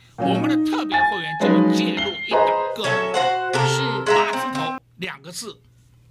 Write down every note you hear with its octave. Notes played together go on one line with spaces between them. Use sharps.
A#2 F#3 C#4
D#4
G#5 A6
F3 F#3 G#3 C#4 D#4 B4
C7 G7
G#4 B4 C5 D#5 A#5
F#3 C#4 A4 E5
F#4 C5 F#5
C3 A4 A#4
G#3 E5 A#5
C4
C4